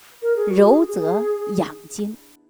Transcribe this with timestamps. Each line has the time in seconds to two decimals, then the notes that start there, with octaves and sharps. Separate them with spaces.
0.22 A#4
0.36 G#4
0.50 F#4
0.64 G#4
0.89 G#4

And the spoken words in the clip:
柔则养筋。